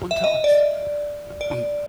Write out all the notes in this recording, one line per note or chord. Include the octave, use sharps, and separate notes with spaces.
E5
D#5
D5
D5